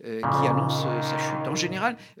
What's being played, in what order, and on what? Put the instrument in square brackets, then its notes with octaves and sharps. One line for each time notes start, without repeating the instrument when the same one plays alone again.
[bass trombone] F2 [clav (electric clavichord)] A#2 C#3
[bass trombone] D#3